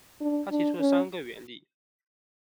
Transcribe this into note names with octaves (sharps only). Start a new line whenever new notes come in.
D4
D4
C#4